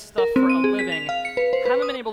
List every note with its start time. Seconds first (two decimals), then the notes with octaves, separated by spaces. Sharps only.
0.18 A#4
0.36 C4
0.50 D#7
0.64 G#4
0.79 B6
0.92 F7
1.09 F5
1.25 C#7
1.37 B4
1.53 C5
1.65 B4
1.82 D#6